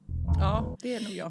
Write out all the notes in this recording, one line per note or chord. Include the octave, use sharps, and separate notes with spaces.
E1
E2 D3
E1